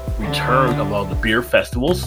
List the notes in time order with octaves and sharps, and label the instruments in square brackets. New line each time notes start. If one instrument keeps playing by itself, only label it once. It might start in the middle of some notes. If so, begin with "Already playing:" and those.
[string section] D3 D4